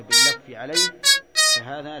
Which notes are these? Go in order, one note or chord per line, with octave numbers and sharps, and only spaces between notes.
A#4
B4
C#5
D#5